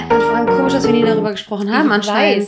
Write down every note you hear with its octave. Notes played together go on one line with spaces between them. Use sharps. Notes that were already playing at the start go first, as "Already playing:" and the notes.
Already playing: E2
D4 A#4
D4
F#3 A#4
C#3
D3 A4
F3 A4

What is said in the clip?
Äh, Und vor allem komisch, dass wir nie darüber gesprochen haben, Ich anscheinend.